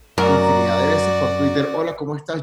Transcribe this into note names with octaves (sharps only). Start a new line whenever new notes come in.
F#2 F#4 A#4 D5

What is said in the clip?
infinidad de veces por Twitter, hola, ¿cómo estás?